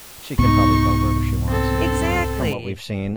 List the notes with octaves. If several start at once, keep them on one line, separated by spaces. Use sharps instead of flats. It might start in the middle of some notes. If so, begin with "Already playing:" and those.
C2 G#2 B3 D#4 C#6
C4 A4